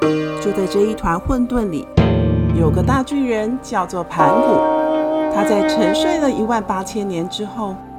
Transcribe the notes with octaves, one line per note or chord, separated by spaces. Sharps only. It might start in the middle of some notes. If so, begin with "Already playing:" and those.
D#3
D#2 A2 F3
C#4 D#4 F#4 A#4